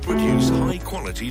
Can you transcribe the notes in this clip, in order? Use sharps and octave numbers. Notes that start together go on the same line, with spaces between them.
A3
C3
E3